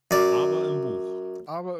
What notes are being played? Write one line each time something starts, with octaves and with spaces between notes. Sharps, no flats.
F#2 D5